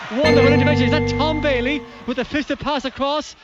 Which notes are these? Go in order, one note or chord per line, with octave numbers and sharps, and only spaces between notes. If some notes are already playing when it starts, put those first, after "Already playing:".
G1 A#3 B3 A5 C7 C#7